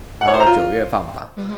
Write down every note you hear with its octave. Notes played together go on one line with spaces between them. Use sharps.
F#5
C#5
C5
A#5
F4